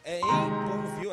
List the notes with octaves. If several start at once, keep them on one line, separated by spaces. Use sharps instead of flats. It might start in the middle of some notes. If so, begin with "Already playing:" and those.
C6
C3 D#3 G#3 A#5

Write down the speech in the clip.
É em Ipu, viu?